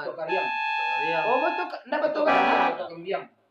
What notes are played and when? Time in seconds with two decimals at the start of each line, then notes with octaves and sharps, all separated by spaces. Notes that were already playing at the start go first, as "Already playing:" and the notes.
0.28 G#5 A5
2.27 B3 C#4 G4 D5 E5 G#5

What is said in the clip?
Batuk kariang. batuk kariang Oh betul, ndak betul kariang, ada. batuk kembiang.